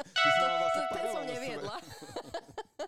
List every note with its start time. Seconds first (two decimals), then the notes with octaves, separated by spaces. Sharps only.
0.16 E5 F#5